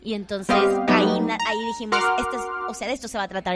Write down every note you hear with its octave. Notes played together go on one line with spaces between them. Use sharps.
G3 B3 C4 G4 D#5 F5
F#3 G3 A3 B3 D#4 G4
A#5
F#4 A#4 F#5 C6 D6 F6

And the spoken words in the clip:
Y entonces ahí, ahí dijimos, este es, o sea, de esto se va a tratar